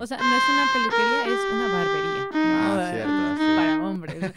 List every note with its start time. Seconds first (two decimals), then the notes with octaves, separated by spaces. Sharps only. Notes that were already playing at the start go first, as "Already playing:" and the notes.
0.20 C5
0.91 A#4
1.27 G4
2.33 D#4
3.04 D4
3.39 D#4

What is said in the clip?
O sea, no es una peluquería, es una barbería. ¿no? Ah, cierto, sí. Para hombres.